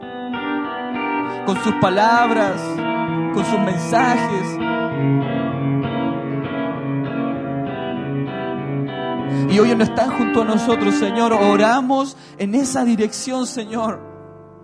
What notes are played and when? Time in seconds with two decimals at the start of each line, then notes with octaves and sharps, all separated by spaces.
0.03 B3
0.34 D4 G4 A#4
0.64 B3
0.94 D4 G4 A#4
1.25 B3
1.56 D4 G4 A#4
1.86 B3
2.17 D4 G4 A#4
2.47 E3
2.78 A#3 E4 A#4
3.08 E3
3.39 A#3 E4 A#4
3.70 E3
4.00 A#3 E4 A#4
4.30 E3
4.60 A#3 E4 A#4
4.91 C#3
5.22 E3 A#3 C#4 E4
5.53 C#3
5.83 E3 A#3 C#4 E4
6.14 C#3
6.44 E3 A#3 C#4 E4
6.75 C#3
7.05 E3 A#3 C#4 E4
7.36 C#3
7.67 G3 B3 E4
7.97 C#3
8.27 G3 B3 E4
8.58 C#3
8.88 G3 B3 E4
9.19 C#3
9.50 G3 B3 E4
9.80 A#3
10.10 D4 G4
10.41 A#3
10.72 D4 G4
11.02 A#3
11.33 D4 G4